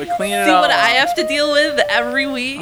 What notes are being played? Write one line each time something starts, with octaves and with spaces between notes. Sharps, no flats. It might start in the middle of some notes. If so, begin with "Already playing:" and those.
F5
D#5
F5
F5
D#5
D5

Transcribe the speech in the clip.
We clean it See all what I have to deal with every week.